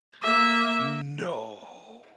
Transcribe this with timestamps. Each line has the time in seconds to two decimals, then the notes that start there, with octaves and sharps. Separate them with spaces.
0.23 A#3 E5